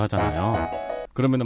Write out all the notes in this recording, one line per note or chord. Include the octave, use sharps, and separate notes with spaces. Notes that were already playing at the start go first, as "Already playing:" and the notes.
G#2 D#5 F#5
E5 G#5
E2 D#5 F#5
C#5 E5
B4 D#5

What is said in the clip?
하잖아요. 그러면은